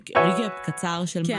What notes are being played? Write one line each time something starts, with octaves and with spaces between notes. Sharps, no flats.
F#4 B4 C#5 E5 G#5